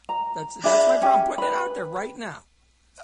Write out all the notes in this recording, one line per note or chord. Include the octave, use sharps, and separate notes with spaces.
A#5
D4 G#4 E5 B5
C#4 G4
B4 B5